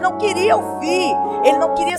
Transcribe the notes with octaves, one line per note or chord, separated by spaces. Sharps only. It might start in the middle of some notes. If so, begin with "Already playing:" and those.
Already playing: F#3 C#4 E4 F#4
A4
C5
C#5
D#4 D#5
C#4 C#5
G#4
A4
C5
C#4 C#5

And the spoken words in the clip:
não queria ouvir, ele não queria